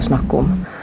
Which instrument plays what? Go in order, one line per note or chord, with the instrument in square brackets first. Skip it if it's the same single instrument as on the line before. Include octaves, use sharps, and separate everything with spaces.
[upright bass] A#3
F#3
G#3
F#3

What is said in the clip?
å snakke om.